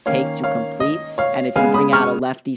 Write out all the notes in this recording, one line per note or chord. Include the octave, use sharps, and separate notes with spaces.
D#3 A#3 C#4 C#5 F5
C#5 F5
D#5
C#5 F5
C#3 G#3 B3 F5 G#5
B5 D#6
C#6 F6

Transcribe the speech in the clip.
take to complete. And if you bring out a lefty